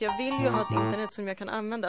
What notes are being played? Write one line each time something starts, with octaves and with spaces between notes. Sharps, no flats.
G5 A#5
A5 C#6
A#2
A#5 D6
A2
A#5 D6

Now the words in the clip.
Jag vill ju ha ett internet som jag kan använda.